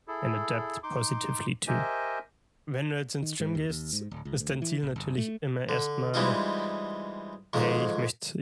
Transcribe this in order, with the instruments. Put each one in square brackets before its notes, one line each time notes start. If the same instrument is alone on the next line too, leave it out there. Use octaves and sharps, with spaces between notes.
[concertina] E4 G#4 A4
D#4 C6 D6
G4 A#4 C5 D#5 E5 G#5
[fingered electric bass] D#3
G#2
D#2
D#2
G#2
D1
C#2
D2
E3
A#1
F#1
A3
[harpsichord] D3
E3 G3 G#3 C4 D#4 F4
F2 G#2 D#3 A#3